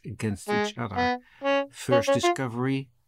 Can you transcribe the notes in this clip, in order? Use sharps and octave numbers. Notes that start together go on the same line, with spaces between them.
G#3
B3
C#4
C#4
C#4
F4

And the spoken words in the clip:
against each other. First discovery,